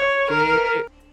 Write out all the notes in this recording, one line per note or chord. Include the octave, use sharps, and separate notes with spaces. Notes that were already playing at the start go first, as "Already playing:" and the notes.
Already playing: C#5
A#4